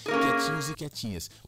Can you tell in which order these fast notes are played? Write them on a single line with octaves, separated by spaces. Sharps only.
G#4 A#4 A#3 C#4